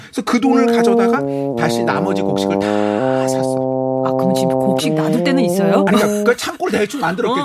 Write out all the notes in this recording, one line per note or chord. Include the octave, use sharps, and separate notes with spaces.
A#3
C#3
A#2
G2
G#2
C3
D#3
F3
G3
G#3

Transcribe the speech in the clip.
그래서 그 돈을 가져다가 다시 나머지 곡식을 다 샀어. 아, 그럼 지금 곡식 놔둘 때는 있어요? 아니, 그러니까 그 창고를 대충 만들었겠죠.